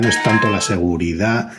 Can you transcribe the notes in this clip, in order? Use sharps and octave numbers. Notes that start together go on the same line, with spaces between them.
D#4 G#5
F#5
C4 G#5
A4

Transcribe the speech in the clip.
no es tanto la seguridad,